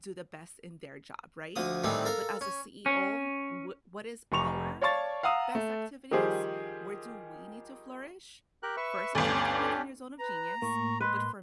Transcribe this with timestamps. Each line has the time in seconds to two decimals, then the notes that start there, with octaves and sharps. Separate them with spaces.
1.56 D2 F3 D#6
1.84 A2 D#3 E3 G3 C4
2.05 A4 A#4 F5
2.41 C#4
2.86 C#4
4.32 F1 A#5 C#6 F7
4.82 C#5 D5 F5 A5 C#6 A6
5.23 F5 F#5 A#5 D#6 E6
5.55 A3
6.11 D#3 F3 G3 G4 G#4 C5
8.63 G4 A#4 F#6
8.77 B4 E5 C#6
9.15 G1 D2 C#4 D4 G4
10.19 B4 A#5
10.62 A2 A#3 C#6
11.00 G#3 B4 C6